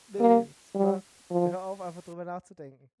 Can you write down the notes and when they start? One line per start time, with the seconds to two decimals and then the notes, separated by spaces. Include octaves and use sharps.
0.20 A#3
0.75 G3
1.31 F3